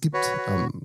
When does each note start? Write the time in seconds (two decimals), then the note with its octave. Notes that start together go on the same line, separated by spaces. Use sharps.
0.13 F#4 B4 C#5
0.37 F#4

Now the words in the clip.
gibt. Ähm,